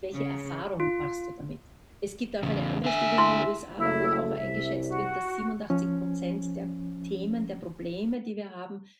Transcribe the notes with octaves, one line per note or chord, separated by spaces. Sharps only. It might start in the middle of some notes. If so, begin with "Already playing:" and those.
C#3
F4
E2 C#3
D3 E5 G#5
E4 C6
F#1 C#3 A3 E4
C2 E5
F#4
F3 C#4